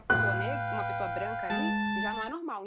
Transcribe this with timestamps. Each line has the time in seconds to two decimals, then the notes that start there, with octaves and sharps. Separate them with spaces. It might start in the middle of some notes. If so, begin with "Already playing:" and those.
0.10 A2 B4 F5 G5 F#6
1.50 G#3 A5